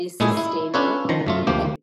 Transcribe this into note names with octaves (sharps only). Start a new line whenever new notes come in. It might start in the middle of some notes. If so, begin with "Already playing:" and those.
A#2 G#3 A3 E4 G#4
E4
C#4 D4 F4 A4 B4 C#5
D#3 F3 A#5
F#2 A3 F4
D2 F3 A#3 G4